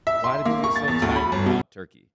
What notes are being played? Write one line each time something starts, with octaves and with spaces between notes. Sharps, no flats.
E5
C6
A#3
C#6
A6
E2
D2
B5
G1
B2